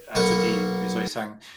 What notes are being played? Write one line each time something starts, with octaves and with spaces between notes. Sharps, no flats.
B1 A#3 B3 F5 C#6